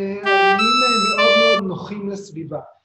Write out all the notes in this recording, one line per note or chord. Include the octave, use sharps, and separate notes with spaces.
G4
E6
D5